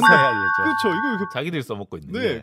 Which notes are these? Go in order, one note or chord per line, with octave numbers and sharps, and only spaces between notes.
A5 C#6 F#6 G6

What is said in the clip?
수사해야 되죠. 그렇죠. 이거 이렇게 자기들 이 써먹고 있는 네, 게.